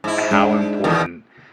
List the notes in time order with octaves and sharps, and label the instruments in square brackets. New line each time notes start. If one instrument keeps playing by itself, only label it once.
[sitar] G#2 E4
[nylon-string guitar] G#3 D4
[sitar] E2 B2 D#3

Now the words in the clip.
how important